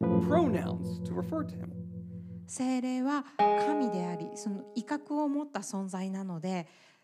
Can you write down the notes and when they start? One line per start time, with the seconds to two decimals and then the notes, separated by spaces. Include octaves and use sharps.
0.01 F#2 A2 F3 B4
3.39 G#3 D#5 G#5